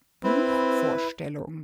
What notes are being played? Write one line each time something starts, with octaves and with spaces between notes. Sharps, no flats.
C4 E4 B4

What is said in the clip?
Buchvorstellung.